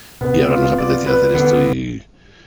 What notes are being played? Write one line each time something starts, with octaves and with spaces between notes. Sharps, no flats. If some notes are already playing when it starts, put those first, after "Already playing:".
C3 B3
F4
D5
B4
D3 B3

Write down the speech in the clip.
y ahora nos apetecía hacer esto y,